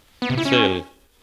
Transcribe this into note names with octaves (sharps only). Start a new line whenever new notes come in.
B3
C3
E4
C#4